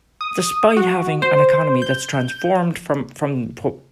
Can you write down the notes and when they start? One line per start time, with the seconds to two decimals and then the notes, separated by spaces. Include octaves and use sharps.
0.21 D#6
0.77 F#4
1.22 C5
1.82 G6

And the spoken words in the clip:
despite having an economy that's transformed from, from what